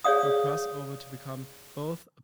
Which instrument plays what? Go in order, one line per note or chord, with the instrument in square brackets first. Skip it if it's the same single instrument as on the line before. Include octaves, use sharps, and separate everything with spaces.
[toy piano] G#4 C#5 D5 F5 D#6